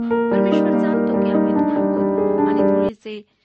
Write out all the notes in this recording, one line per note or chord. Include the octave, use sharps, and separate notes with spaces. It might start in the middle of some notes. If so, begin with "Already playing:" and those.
Already playing: A#3
A#4
G3
D#4
A#3
A#4
G3
D#4
D4
G3
G3
G#4
D4
G3